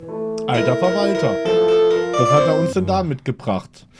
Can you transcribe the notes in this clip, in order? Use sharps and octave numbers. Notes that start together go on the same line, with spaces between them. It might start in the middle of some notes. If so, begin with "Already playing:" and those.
Already playing: E3
A3
E4 A#4
A#4
E4
A#4
F3 A4
A4
F4 A#4
D5
D5
C4 C5